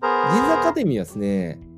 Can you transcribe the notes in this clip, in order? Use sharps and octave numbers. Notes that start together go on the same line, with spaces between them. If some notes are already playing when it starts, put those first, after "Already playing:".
B3 G#4 A#4 C5 A#5